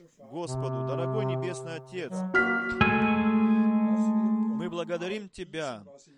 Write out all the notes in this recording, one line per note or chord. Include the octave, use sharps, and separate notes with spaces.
C3
F#3
A#3 F#4 F6 B6
G#3 A3 G#5 E6